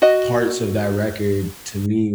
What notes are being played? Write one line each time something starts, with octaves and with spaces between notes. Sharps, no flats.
F#4 D#5